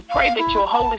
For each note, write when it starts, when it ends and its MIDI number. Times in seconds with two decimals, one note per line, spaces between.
0.09 0.33 77
0.38 0.60 64
0.70 0.91 81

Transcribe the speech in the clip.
pray that your Holy